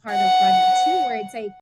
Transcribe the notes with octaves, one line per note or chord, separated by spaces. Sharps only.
F#5